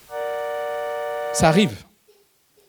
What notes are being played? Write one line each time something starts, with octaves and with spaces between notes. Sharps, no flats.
A#4 D5 F#5